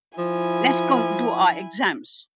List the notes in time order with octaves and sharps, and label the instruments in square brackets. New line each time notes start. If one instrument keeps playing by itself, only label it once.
[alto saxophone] F3 [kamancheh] E4 G#5